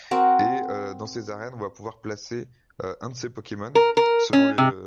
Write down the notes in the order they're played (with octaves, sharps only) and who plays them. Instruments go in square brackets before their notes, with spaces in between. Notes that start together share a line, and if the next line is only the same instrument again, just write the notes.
[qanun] C4 F#4 A#4
[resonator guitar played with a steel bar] A#4
A#4
C#4
C3